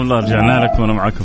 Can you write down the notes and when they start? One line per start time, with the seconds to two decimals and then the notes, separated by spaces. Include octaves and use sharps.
0.22 A2 E3 A3 E5
0.30 F5
0.40 G5
0.49 F5
0.58 E5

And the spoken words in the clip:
الله رجعنا لكم. وأنا معكم